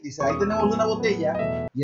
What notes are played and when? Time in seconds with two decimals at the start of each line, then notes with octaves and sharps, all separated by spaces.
0.20 E2 B2 G#3 C#4 C#6
0.30 D#6
0.40 E6
0.50 E6
0.60 A2 F#3 B3 G#5
1.00 A2 F#3 B3
1.35 D#5
1.39 E2 B2 A3 E5